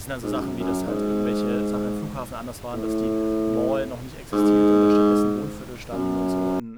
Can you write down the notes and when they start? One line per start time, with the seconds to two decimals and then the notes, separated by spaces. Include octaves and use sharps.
0.23 G#2
0.33 F#2
0.60 F#2
0.87 G#2
2.73 A2
4.33 G#2
5.92 F#2